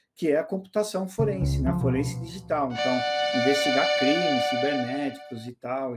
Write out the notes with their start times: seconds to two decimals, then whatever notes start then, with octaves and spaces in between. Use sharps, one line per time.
1.19 C#3
1.41 C#2
1.66 F3
1.81 B2
2.72 D5 F#5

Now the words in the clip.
que é a computação forense, né? Forense digital. Então, investigar crimes cibernéticos e tal.